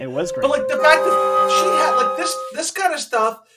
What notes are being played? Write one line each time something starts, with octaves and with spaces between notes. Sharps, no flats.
C5
G3 G#5 D#6